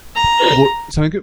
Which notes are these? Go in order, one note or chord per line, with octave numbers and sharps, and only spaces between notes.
A#5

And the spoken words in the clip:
Vo- ¿Saben qué?